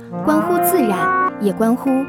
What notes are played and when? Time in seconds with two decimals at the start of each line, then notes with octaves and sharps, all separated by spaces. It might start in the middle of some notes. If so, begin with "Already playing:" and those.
0.09 F3
0.26 G#3
0.45 F4
0.71 F4
0.96 F#4